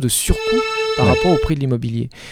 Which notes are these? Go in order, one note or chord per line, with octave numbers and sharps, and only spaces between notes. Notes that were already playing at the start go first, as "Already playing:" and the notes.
A4 E6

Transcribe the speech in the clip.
de surcoût par Ouais. rapport au prix de l'immobilier.